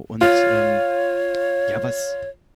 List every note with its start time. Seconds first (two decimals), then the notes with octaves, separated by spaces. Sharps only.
0.21 F4 C#5